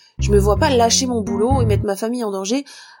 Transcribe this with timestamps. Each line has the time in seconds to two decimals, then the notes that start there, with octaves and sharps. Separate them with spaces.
0.19 C2
0.56 F#2
1.27 A#3
1.50 D#2 A2 G#3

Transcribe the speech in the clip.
je me vois pas lâcher mon boulot et mettre ma famille en danger